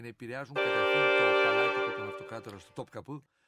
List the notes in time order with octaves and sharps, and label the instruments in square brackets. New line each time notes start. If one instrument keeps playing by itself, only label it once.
[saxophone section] D4 G4 A#4 C5 D5